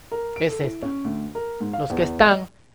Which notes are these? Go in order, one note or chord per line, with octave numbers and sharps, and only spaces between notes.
A#4
D7
A4
E4
C#4
D2
A#4
G#2
F5
E2
D#5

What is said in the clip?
es esta. Los que están